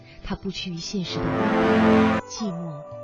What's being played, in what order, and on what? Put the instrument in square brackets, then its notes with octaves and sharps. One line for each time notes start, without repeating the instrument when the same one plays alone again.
[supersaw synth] F2 A2